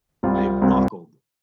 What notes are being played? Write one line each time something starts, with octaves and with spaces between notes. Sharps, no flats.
C2 C3 G3 C4 F4
C2 C3 G3 C4 F4